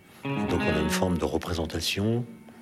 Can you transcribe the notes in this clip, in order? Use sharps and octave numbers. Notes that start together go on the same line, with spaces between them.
C#3
G#2
C3
G#3
F#3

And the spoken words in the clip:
Et donc on a une forme de représentation